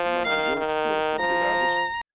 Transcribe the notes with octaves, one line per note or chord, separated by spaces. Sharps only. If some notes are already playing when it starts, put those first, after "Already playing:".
Already playing: F3
D#3 F5
D#3
F3 A#5